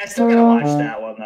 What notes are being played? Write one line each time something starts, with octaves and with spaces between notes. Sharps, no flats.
A#3
D3